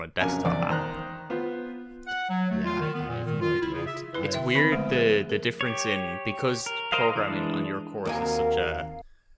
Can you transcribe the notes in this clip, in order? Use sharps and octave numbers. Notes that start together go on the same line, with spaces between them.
A#1 F2 C#3 F#3 A#4 G#5
G#1 E2 D5
D#3 C5 A#5 F#6
B3 F4 C5
F#5
F#3
A3
F4
D#3
B3
A#2
D#3
F4
E4
C#3
E5
E4 B4
D3 E5 G5
D3 F3 B3 C4 B5 C#6
F3 G#3 A3
G#4 B4
A#4
G4 C#5
A#4
A#4 C5 D#5 F5
E3 G#3 D4
D#2 A#3 C4 F#4 A#4 F5 G#5